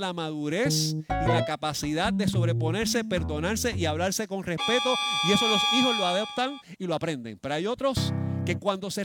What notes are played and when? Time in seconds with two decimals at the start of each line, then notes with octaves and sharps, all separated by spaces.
0.65 D#3
1.10 G#1 C#4 C#5 F#5
1.26 A#2 A#4 B4 F5
1.38 E5
1.83 C#4
2.05 G3
2.33 A#2
2.81 A3
3.17 E2
3.72 F#2
4.59 G#5 D6
7.97 G2 C3 E3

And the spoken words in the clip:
la madurez y la capacidad de sobreponerse, perdonarse y hablarse con respeto y eso los hijos lo adoptan y lo aprenden. Pero hay otros que cuando se